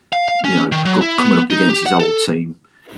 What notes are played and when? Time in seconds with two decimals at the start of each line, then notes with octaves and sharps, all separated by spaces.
0.13 F5
0.28 F5
0.45 C#4
0.72 D#3
0.85 F#3
1.01 E4
1.18 B3
1.50 D#4
1.69 G4
1.86 F#5
2.00 A4